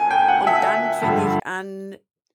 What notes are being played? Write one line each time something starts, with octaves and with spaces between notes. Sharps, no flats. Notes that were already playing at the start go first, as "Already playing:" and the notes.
Already playing: D2 G#5
G5
F#5
E5
G2 D3 F3